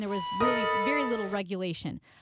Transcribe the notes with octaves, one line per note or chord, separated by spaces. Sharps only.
B5
A4 A#4 D#5 D#6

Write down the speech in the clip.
There was really very little regulation.